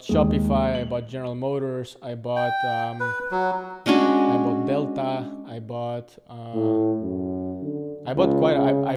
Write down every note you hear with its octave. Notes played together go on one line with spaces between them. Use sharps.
D#2 G#3
F#7
G5
B4
F#3
G#3 C#4 D4 F#4
A2
F#2
D3
C#2
C#3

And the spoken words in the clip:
Shopify. I bought General Motors. I bought um, I bought Delta. I bought uh, I bought quite. I, I